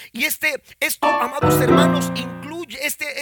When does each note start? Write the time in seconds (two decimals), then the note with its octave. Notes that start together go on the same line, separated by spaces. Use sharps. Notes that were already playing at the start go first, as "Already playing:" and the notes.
1.03 D5 A5 C#6
1.41 D2 G#2 B4 E6
1.68 F2 A#2 C4 E5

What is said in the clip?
Y este, esto, amados hermanos, incluye, este,